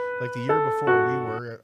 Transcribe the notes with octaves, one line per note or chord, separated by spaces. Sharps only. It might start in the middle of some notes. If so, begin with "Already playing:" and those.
Already playing: B4
A4
F#4